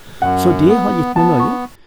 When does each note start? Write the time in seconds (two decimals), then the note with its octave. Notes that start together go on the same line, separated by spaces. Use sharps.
0.21 F#2 F#5
0.69 B3
1.16 B3 A5
1.40 C#6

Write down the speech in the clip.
Så det har gitt meg mye.